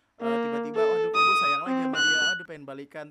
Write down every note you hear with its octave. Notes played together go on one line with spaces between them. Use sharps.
A#3
A4
D#6
C4
F#6